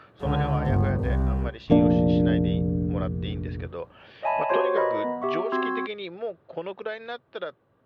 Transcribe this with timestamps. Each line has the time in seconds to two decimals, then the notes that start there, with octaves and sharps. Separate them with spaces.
0.21 C#2 D3
0.67 G1
1.01 C2
1.70 F1 A#1 A#3 D4
4.22 C#5 D#5 E5 G#5 A5 B5
4.49 F#4 G4 C5 C#5 C6
4.75 A#4 B4 D#5 A#5 B5
5.04 B3
5.22 G4 E5 C#6
5.52 C4 F#4 C6 E6 G#6